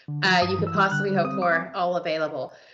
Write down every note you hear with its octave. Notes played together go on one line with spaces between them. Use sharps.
D3
F3
G2 D#6
E3
E6
G3
F6
D3 F#6
G3
C4 D#6
D6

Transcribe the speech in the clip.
uh, you could possibly hope for all available.